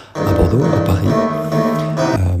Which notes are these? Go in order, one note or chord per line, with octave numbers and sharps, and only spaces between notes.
A1 G2 D#3
A1 G2 D#3
D#2 D#3 A3
D#2 D#3 A3
C3 E3 B3 D#4